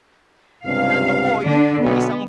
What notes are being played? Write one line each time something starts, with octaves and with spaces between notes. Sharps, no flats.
C#2 G2 C3 F5
D3 D4
B1 B3